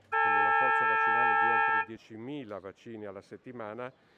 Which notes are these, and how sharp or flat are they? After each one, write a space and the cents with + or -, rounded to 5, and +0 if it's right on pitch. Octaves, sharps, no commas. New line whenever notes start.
A4 +20 G#5 -25